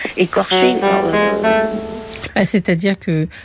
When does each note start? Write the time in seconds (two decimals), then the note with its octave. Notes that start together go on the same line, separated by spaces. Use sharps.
0.51 F#3
0.82 G3
1.13 G#3
1.44 A3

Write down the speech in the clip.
écorchée. euh, Bah, C'est-à-dire que